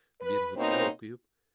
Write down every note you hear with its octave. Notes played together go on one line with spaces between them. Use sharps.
B4
B2 A#3 C4 D#4 C5 C#5